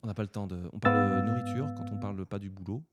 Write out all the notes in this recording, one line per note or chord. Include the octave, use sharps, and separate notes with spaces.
G#2 B3 F5 E6 A6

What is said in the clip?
On n'a pas le temps de. On parle nourriture quand on parle pas du boulot.